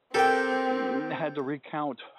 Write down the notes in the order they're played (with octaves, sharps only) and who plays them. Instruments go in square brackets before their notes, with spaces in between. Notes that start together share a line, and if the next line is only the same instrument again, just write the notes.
[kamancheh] C4 [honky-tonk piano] G4 A#4 [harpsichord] A4 G5